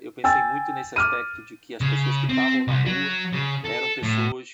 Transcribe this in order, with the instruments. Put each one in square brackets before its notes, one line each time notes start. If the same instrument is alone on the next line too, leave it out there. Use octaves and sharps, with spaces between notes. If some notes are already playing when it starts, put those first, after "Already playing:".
[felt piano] G5 G#5 E6 A6
D6 F6 D#7
[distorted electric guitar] C#3
C4
C2
F#3
C#3
A4
A2